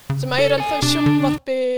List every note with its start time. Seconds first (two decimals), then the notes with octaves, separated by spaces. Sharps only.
0.10 C#3
0.39 A4
0.58 A4 G#5
0.82 C3 D4
1.06 D3